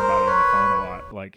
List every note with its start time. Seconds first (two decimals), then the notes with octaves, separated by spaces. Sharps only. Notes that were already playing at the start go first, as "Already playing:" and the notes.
Already playing: A#4 C5
0.26 B4 C#5